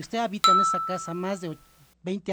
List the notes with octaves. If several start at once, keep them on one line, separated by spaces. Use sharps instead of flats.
E6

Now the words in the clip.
usted habita en esa casa más de 20